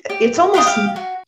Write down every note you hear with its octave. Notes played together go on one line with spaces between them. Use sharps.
G4
B4 F5 G5 D#6
G4 F5
F#4